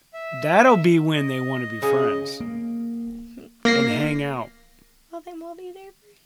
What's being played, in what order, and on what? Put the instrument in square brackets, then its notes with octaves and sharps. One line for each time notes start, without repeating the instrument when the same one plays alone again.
[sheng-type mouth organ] E5
D#5
[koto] C#3 G#4
[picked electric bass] A#3
[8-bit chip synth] A#3 A#6 C7